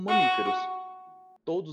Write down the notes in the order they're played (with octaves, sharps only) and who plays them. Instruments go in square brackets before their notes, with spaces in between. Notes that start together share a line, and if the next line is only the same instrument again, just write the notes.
[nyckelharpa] F#4